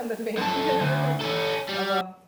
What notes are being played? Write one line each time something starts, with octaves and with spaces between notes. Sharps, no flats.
F#2 A4
D2
C#4 A4
G3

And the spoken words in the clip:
an den Wänden herinnen aber